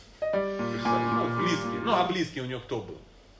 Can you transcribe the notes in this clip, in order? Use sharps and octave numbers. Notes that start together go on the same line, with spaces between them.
D#5
G3 D5
A#2
A#2 G#5
A#2
G3
A#2
G3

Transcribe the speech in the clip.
Представляете? Ну, близкие. Ну, а близкие у него кто был?